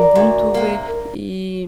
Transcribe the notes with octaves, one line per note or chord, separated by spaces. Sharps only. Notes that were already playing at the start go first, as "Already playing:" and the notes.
Already playing: A#4 D5
D2
C3 A#3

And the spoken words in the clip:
бунтове и